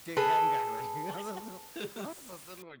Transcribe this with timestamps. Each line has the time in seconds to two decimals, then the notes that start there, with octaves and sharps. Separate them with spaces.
0.17 G#4 A4 B4